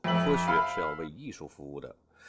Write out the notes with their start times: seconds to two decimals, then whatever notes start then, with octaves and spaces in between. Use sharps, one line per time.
0.04 F2 E5 F#7
0.47 E5 F5 B5